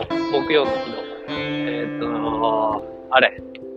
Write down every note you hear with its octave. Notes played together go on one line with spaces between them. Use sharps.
E4
C4
D3